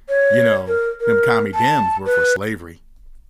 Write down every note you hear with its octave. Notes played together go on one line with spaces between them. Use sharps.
C#5
A#4
A#4
A5
B4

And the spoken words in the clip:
You know, them commie Dems were for slavery.